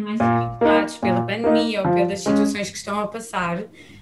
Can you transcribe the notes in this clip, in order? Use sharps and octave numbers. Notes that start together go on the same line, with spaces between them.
A#2
A#3 D#4
A#2
A#3 D#4
F3
G#3 C#4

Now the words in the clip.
mais dificuldades pela pandemia ou pelas situações que estão a passar.